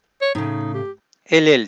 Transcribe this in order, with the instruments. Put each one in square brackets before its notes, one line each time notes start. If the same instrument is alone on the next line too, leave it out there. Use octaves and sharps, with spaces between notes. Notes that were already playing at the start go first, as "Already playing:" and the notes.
[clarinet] C#5
[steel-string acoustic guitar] A2 C#3 [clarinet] D#4
[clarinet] G4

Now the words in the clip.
LL.